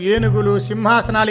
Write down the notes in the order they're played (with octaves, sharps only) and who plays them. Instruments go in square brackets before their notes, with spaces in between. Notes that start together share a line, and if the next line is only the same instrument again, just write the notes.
[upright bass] B2
A#2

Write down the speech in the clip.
ఏనుగులు సింహాసనాలు